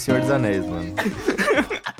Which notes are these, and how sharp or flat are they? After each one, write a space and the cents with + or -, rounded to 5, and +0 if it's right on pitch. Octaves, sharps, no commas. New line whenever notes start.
C4 +0 D#4 +0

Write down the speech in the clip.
Senhor dos Anéis, mano.